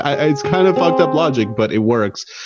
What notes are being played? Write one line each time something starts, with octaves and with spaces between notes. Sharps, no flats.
G#4
G#4
C4